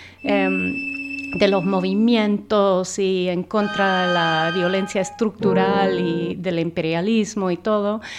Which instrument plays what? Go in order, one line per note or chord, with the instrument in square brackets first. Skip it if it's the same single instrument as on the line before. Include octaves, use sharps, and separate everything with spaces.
[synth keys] C#4 [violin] E7
[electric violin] D#5 G6 [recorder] G#5
[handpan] C#3 F#3 A3 C#4 A#4 C5
C#4 C5